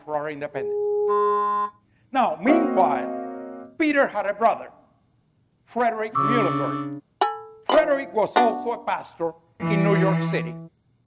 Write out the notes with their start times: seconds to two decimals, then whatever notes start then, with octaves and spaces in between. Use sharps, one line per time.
0.54 G#4
1.09 G#3
2.48 A#3 C4 F#4 C#5 D#5 F5
6.15 C#3 D4 C#6 D6 E6
7.21 A4 G#5 B5
7.69 E3 F3 B5
8.36 B3 D4 F#4
9.62 E3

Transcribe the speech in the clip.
for our independence. Now, meanwhile, Peter had a brother, Frederick Muhlenberg. Frederick was also a pastor in New York City.